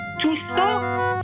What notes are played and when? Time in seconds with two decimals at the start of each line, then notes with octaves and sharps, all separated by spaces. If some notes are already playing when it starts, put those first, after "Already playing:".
Already playing: F5
0.16 F4
0.49 B3
0.55 G#5
0.68 F#5
0.81 F#4 F5
0.97 B4